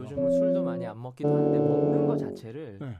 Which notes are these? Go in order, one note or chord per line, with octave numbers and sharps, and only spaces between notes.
F3 C4 C#5
F#1 D3